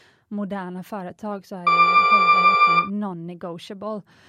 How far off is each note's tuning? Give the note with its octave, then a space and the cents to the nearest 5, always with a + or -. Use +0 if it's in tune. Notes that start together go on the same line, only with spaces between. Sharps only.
D6 +10